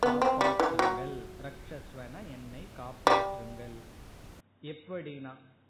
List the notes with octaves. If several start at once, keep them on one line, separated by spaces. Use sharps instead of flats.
B3
C4
G3
E3
F#3
G3